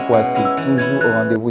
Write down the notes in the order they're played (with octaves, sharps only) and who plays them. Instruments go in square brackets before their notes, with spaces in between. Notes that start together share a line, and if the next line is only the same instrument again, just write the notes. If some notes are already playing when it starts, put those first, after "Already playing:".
Already playing: [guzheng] G#3 C#4 E4 F#4 [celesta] F#5
[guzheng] B2 [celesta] F#5
[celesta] F#5
[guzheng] G#3 C#4 E4 [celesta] F#5
[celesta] E6
[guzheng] E3
[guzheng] C#4 E4 [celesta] G#6
[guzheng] E3 [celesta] F#6